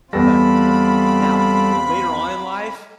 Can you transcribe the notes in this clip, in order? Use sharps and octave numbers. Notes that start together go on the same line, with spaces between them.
E2 G3 C4 F4 A4 B4 B5 A#6